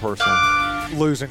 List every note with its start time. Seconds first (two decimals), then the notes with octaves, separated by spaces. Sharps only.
0.20 F5 D6 F#6